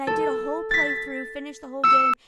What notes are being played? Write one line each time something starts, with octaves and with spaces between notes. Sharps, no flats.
A4
A6 B6
E6 C#7